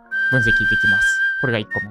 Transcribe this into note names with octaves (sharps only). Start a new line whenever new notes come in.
G6
A#6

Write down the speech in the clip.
分析できます。これが1個目。